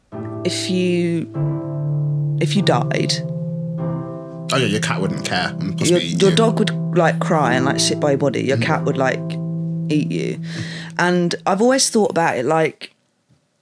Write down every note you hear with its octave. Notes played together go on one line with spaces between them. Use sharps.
A2 A3 D4 G4
D3 C4 E4
C3 E3 C4
C3 E3 C4
E3 G3 C4
E3 C4 G4
A2 A3 E4 G4
E3 C4 G4